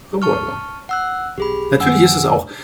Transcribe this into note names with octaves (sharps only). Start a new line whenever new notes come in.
A5 C#6 F6
F#5 E6 F#6
B1 G4 G#4 B5
F#2 D#3 F#5 G#5 E6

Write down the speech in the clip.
Revolver. Natürlich ist es auch